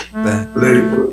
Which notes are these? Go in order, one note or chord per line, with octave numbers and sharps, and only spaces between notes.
A3
A3